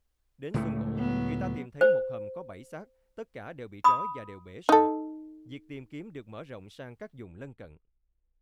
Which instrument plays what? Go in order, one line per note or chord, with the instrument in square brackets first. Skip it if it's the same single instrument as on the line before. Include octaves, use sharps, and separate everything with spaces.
[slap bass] C#2 A2 A3
[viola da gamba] F#3 B3
[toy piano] C5
B5 D#6
[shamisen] D#4 A4